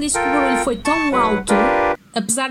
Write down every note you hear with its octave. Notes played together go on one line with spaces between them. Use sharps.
F4 A4 A#4 G5
A5 C#6
G#2 F#3 B4 F#5
D4 F4 G4 A#4 B4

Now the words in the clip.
disse que o barulho foi tão alto, apesar